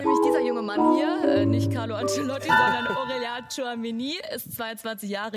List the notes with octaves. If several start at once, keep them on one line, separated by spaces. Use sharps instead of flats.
E4 G#4 A5 B5 C6
A4 B4 G#5
D#4 F4 D#5 F#5 A#5 B5
C#4 E4 G4 C#5 D5
G#2
G4 D5 D6
A5 B5 F6 F#6 A6